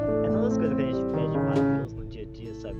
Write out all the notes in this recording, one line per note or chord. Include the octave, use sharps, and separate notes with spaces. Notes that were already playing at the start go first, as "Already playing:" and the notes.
Already playing: D4
A3
A2
C4
C4
G3
D#3
C#3
C#3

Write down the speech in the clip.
é tantas coisas que a gente pede pra Deus no dia a dia, sabe?